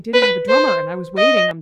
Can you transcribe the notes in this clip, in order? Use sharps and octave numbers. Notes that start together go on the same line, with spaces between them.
B4
C5
D#5